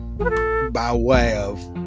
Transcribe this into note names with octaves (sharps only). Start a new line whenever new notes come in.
G#4
B4
A4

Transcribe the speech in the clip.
by way of